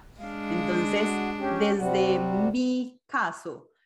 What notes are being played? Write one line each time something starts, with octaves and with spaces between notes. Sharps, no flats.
G#3 D4 F5
F#4
C#4 G4
C3 G3 F#4